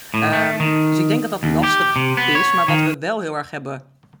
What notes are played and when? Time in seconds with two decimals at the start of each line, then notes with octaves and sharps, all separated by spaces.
0.14 A2
0.33 A3
0.60 D#3
1.43 D#2
1.63 G4
1.96 C3
2.17 B3
2.35 C#5
2.68 D#3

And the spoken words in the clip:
Um, dus ik denk dat dat lastig is, maar wat we wel heel erg hebben